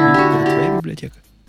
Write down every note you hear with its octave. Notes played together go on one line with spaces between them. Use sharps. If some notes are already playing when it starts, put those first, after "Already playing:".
Already playing: D3 A3 D4 E4
F#4 G4
D3
G4